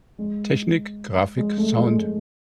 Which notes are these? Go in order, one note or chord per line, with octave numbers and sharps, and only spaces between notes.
G#3
G#3
A3
G#3
G#3